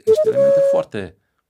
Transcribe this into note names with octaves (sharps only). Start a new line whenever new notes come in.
A4
D#5
A4
C#5